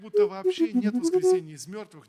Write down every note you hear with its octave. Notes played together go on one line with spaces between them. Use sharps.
G#4
F#4
E4
B3
G#3
B3
E4
F#4
F#4